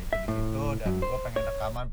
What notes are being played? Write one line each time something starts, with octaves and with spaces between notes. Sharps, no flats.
E5
A2
F#2
C5
C#5